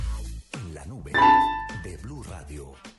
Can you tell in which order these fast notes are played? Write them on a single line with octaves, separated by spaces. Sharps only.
A6 B5 A5